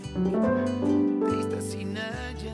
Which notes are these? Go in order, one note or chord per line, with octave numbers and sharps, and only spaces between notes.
F#3
G3
A3
B3 C5
G3 D4
A4